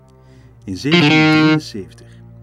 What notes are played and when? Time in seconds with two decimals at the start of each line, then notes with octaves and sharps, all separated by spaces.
0.93 F3
1.02 D3
1.10 D#3